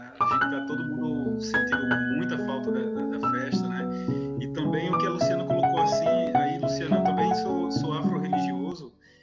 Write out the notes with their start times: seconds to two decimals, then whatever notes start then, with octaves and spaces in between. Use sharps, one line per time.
0.21 D6
0.31 E6
0.40 C#4 F#6
0.69 B2
0.97 B2
1.25 A3
1.54 B3 G#6
1.72 F#6
1.82 B2
1.91 F#6
2.10 B2
2.38 G#3
2.67 A3
2.95 C#4
3.23 B2 E6
3.52 F#3
3.79 B3
4.08 C#3
4.37 C#3
4.65 E3
4.93 B3 D6
5.21 C#3 E5
5.50 C#3 E5
5.63 F#5
5.77 G#3 G#5
5.92 E5
6.06 B3 E5
6.34 C#3 F#5
6.62 C#3 E5
6.91 F#3 E5
7.05 F#5
7.18 A3 G#5
7.31 F#5
7.48 C#4
7.76 D3
8.04 F#3
8.32 C#4 F#5